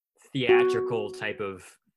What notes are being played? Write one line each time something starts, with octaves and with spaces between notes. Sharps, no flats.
F#4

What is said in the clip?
theatrical type of